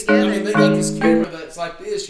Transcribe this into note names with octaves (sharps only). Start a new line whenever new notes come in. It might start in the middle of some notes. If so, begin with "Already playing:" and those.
G#3 D#4 G#4 C#5
D#3 G#3 D#4 G#4 C#5
A3 E4 B4